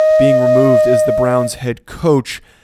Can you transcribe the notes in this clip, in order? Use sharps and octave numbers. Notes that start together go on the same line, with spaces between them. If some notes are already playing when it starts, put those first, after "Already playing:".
Already playing: D#5